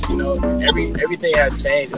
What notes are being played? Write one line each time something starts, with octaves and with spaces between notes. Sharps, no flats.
C#4 F4 G#4
B3 E4 G#4 D5
E4 G#4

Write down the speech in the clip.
You know, every everything has changed.